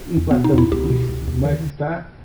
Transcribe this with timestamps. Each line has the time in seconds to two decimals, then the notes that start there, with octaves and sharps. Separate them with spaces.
0.17 E2
0.31 B2 B3
0.44 D#4
0.54 E2 E4
0.72 C#2 G4
0.90 B2
1.09 C#2
1.28 D#2
1.45 D#3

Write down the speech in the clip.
em Platão explícito, mas está